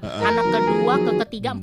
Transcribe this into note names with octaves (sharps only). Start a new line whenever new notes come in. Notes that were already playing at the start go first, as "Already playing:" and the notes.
F2 A#4
D#3 F#3 B3
F2 G#4
D#3 F#3 B3